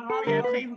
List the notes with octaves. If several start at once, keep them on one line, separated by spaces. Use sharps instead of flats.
A4
D3 G3 A#4
B4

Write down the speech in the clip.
halen hebt geen